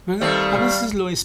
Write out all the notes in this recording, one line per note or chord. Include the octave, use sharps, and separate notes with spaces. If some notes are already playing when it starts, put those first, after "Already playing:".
D#3 G3 A3 C4 F5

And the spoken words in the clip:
¿verdad? A veces lo,